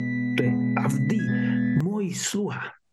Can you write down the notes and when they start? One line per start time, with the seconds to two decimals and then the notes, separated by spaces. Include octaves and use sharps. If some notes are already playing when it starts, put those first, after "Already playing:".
Already playing: B2 G#3 B3 B6
0.45 B2 G#3 B3
1.19 G#6
1.27 B2 G#3 B3 A6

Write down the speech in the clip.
to je Avdy, môj sluha,